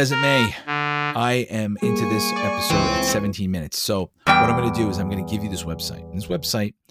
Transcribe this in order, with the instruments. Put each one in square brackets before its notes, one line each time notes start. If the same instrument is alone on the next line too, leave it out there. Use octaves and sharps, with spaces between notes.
[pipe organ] A#4
D3
[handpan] G3 A#3 G#4 [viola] G#5 C#6
[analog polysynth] D5
[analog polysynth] C#2 E3 [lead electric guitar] C5 G5
[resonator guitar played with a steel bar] E2 G3 G5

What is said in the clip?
as it may, I am into this episode at 17 minutes. So, what I'm going to do is I'm going to give you this website. And this website